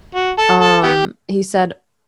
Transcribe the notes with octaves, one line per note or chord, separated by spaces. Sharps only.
F#4
A4
A4
B3 G4